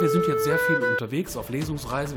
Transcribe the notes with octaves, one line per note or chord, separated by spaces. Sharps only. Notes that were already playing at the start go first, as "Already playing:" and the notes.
Already playing: A4
B4
B4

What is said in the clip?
Wir sind jetzt sehr viel unterwegs auf Lesungsreise.